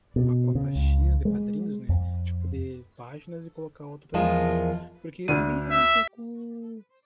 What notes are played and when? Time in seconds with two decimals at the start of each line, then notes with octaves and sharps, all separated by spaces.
0.16 B2
0.55 C#3
0.75 C#2
1.25 G#3
1.89 F2
4.14 E2 F3 G#3 F4 A#4 A5
5.28 D2 D4 D#7
5.71 E5